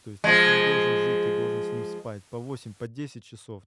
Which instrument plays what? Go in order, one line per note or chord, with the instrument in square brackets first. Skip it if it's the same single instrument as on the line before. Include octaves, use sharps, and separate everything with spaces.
[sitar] F3 G#3